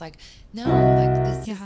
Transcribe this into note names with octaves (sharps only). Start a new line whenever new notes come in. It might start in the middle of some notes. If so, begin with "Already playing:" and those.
C2 E4 F#4 D#5